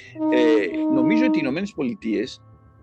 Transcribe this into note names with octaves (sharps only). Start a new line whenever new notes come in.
D#4
D#4